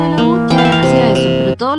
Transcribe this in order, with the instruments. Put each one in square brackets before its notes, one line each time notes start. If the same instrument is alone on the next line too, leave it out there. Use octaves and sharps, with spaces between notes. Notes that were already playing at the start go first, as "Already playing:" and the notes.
Already playing: [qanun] E3
A#3
E3 G5
F5
E5
F5
C3
C3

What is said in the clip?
de la U que hacía eso, pero todos